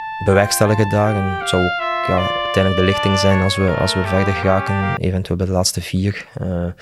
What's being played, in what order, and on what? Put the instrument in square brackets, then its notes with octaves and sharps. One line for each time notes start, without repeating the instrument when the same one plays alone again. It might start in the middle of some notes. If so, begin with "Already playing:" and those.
Already playing: [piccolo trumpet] A5
[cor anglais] F4 [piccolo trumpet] G5
[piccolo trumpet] A5
[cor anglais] G4 [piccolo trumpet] G5
[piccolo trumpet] F5
[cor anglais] F4 [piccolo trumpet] E5
[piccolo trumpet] D5
[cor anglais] D4
[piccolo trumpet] C#5
[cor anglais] A3 [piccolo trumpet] A#4
[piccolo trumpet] G4
[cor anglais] G3
A3
A#3
[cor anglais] C#4 [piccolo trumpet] G4
[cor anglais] C#4
D4
A#3